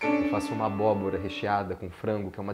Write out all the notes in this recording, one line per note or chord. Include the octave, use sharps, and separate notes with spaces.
C#4 D4 A4 C#7 D7